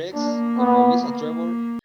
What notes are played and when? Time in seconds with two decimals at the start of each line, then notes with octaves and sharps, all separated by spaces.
0.14 A#3 D4
0.58 B3
1.03 A#3